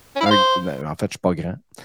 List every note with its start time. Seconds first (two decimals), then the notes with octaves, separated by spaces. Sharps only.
0.15 C#4
0.20 E4
0.26 F5
0.31 C5